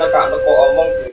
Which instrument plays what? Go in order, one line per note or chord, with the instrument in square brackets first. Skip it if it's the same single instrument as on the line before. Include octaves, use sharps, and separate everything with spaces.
[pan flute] C5